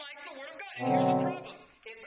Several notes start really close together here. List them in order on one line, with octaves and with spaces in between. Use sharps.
B2 C4 D3 F#3